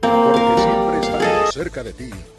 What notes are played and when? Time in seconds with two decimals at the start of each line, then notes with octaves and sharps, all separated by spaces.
0.03 A#3 C4
0.34 A#4 F5
0.57 G3
1.03 F5
1.20 G#4 A4 D#5